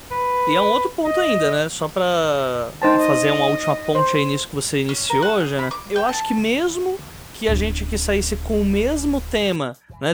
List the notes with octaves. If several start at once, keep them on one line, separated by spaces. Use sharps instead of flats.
B4
D#5
D#4 C5 G5 A5
D#5
C5
C#4
A#4
F#5
G#4
B5
D6
G5
A5
D1 C#3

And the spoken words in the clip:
E é um outro ponto ainda, né? Só pra fazer uma última ponte aí nisso que você iniciou, Jana. Eu acho que mesmo que a gente aqui saísse com o mesmo tema, né?